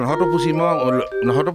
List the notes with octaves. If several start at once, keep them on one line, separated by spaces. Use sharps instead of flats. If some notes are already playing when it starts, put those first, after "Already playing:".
F4 A#4 A#5
C5 D#5 D6
G4